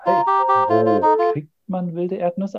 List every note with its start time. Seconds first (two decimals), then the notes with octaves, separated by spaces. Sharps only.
0.06 F4 A#5
0.27 G4
0.38 C5
0.49 G4
0.70 F4 A4
0.86 F4
1.02 D#4 A4
1.19 F4